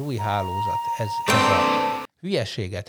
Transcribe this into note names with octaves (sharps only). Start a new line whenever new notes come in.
A#5
A3 C4 D4 B4 C5 G5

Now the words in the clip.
új hálózat, ez, ez a hülyeséget